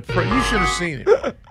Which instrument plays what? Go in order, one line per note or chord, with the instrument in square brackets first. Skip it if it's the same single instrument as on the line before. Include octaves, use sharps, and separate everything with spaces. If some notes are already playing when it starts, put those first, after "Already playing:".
[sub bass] A#2 [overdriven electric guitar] F#4 A#4
[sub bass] G1 [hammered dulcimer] G#4 C6 D6
[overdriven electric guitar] F#5 [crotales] C#6 B6 C#7